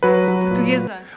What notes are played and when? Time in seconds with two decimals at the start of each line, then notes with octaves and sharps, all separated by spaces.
0.03 F#3 B4
0.28 F#3
0.51 A#2